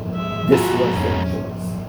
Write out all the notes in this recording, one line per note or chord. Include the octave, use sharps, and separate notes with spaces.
G#3 E5
G#2 B2 F4 F#4
F2 C#4